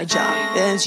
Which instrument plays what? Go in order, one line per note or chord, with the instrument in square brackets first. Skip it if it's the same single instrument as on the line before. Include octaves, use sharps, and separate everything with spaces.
[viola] G#3 C4 [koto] A3 [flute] C#6 [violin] A#6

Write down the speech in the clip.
That's job. big. And it's